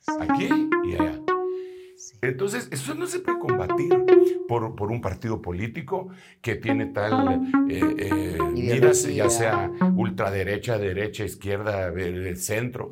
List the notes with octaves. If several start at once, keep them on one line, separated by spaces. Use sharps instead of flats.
D#4
C#4
D#4
F4
D#4
F#4
F4
F#4
F4
F#4
F#4
F4
C#4
C4
C#4
C4
C#4
D#4
D#4
F4
F#4
F4
F4
F#3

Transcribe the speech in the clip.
Aquí y allá. Entonces, eso no se puede combatir por, por un partido político que tiene tal eh, eh miras, ya sea ultraderecha, derecha, izquierda, el centro.